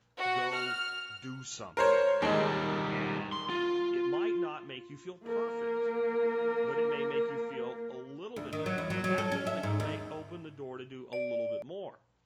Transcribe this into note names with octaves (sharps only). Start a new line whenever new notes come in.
F#4
F6
A#4 C5 C#5
D#2 D#3 G3 G#3
C6
F4
A#3 A#4
D2
D#3
F#3
E2
F#3
F#3
A4
C#4
E5
G#2
D#2
D5